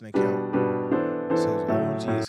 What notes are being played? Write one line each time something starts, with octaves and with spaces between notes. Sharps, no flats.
B2 G3 D4 G4 B4
B2 G3 D4 G4 B4
E3 B3 D4 A4 C5
E3 B3 D4 A4 C5
A2 F#3 A3
A2 F#3